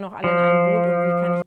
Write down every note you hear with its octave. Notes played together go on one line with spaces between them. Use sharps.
F3